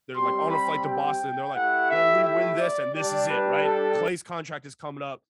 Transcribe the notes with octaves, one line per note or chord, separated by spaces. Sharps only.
G3 C4 G4 C6
B5
G5
A3 E4 G4 F#5
E5
E5
D5
G3 D4 G4 D5
B4
A4